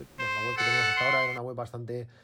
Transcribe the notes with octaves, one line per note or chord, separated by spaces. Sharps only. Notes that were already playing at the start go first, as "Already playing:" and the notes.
C5
A4 F#5
C6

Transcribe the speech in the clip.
bueno, la web que teníamos hasta ahora era una web bastante,